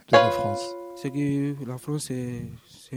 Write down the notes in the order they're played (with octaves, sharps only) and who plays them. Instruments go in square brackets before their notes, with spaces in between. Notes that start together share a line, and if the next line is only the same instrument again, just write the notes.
[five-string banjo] F4 B4 C#5 F5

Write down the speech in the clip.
de la France? C'est que la France, c'est